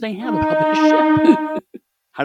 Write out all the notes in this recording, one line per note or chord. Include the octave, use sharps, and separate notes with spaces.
D#4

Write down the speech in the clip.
they have about this ship. How